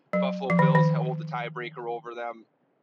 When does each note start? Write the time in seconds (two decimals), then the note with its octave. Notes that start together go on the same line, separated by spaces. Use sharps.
0.13 F#3
0.50 F3
0.59 D#3
0.75 D#3